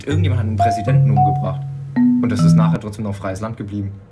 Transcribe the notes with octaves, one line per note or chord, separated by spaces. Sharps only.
G2
F5
C#3
F#5
B3
E3